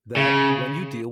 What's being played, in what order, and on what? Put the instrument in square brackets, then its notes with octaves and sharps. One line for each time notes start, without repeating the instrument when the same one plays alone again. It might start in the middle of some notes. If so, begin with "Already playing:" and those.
[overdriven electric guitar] C#3